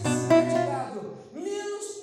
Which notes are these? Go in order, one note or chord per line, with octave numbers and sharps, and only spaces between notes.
B2 D4
E4
F4